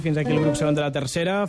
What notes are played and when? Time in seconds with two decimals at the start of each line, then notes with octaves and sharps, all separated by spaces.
0.25 B3
0.31 C4
0.37 A#4
0.43 D4